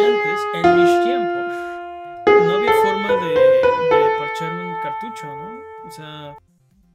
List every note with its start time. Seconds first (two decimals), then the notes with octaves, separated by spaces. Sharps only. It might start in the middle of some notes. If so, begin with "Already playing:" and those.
Already playing: G#4
0.64 F4
2.27 G#4
2.67 A4
3.09 B4
3.36 C5
3.63 B4
3.91 A4